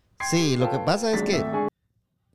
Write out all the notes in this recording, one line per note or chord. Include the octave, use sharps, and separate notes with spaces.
G5 C6 G#6 C7
G4
F4 A4 B4 C#5 G5 A5
D#1 A#1 F#3 G#3 A6 B6
G#1 A3 E5
D3 G#3 G#4 G#5 C#6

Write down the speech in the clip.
Sí, lo que pasa es que